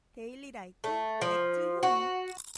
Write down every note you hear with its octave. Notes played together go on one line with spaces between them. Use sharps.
A3
F3
F#4